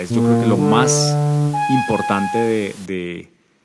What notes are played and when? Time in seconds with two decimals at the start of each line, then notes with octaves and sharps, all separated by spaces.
0.10 A#2
0.57 D3
1.53 G#5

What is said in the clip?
Es yo creo que lo más importante de,